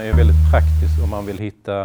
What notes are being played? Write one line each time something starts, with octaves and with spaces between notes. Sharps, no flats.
D#2